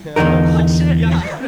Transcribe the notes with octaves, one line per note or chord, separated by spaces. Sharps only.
E2 A#2 D3 D#4 A#4